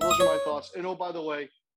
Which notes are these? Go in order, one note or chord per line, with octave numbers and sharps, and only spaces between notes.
E5
D#6
C#5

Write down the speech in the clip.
Those are my thoughts. And oh, by the way,